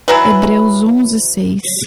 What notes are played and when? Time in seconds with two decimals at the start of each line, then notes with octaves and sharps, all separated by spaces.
0.08 E3 F#3 B4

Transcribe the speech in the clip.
Hebreus 11, 6.